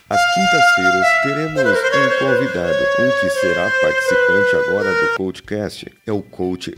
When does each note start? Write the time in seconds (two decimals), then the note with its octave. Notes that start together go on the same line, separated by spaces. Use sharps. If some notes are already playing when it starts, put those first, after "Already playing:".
0.12 F5
0.84 F5
1.01 E5
1.56 C5
1.65 B4
1.74 A#4
1.82 C5
1.91 C#5
2.09 C5
2.27 B4
2.45 C5
2.63 C#5
3.34 C5
4.06 B4
4.79 A#4